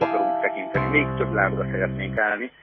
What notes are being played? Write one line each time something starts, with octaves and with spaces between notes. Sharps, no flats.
E4 G4 E5 F5 G#5 A5
C2 C6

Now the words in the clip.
akarunk tekinteni, még több lábra szeretnénk állni.